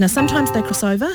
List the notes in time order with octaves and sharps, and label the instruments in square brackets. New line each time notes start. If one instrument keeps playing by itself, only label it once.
[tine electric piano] G2 A#2 C#3 [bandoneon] C4 [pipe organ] G4 [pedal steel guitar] A5 A#5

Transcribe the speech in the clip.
Now sometimes they cross over.